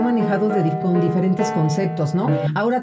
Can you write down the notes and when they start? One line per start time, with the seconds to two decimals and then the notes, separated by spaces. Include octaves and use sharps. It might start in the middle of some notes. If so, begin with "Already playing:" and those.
Already playing: D#3 E3 A3 A#4 D#5 F#5
0.20 G#3
0.50 G3 A#4 D#5 F#5
0.95 G#3
1.39 A3 A#4 D#5 F#5
2.27 D#3 B4 D5 G5